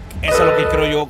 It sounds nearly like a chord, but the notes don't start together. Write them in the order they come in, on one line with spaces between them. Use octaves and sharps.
D#5 B4 A4